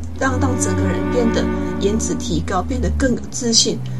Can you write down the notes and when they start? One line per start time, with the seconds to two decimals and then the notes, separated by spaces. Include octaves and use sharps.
0.18 F#3 D4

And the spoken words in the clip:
让让整个人变得颜值提高，变得更有自信，